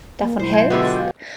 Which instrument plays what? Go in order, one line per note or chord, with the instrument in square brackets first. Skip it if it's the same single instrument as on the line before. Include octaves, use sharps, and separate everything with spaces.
[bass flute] A#3
[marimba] B2 F#3 G#3 [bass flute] E4 [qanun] C5
[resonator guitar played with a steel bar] C4 [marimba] D#5 E5 G#6
[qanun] B2 G4 G#5 [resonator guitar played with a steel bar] D3 A3 B3 [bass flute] F4
[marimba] F#5 A6
F5 G6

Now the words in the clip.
davon hältst.